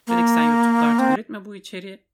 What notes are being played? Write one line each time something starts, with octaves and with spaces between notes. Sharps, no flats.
A#3
C4